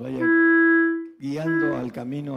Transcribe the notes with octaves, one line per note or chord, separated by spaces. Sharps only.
E4
E4